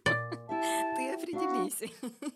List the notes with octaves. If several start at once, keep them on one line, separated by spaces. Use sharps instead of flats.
A#2 D5
E4 G4 E5 A5
D4 E4 F#4 F5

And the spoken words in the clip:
Ти определіся,